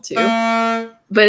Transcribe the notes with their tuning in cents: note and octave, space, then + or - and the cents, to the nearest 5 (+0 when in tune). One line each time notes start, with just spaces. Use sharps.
A#3 -40